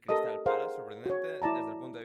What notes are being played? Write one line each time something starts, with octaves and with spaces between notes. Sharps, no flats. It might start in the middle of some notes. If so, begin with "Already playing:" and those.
G4 A4 A#4 D#5 D#6
G#4 A#4 C5 F5 F#5
F#4 C#5
E4 D5 A5 A#5